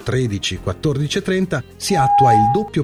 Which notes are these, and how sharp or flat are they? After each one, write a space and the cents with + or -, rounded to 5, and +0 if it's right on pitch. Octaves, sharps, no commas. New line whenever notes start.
G#5 -35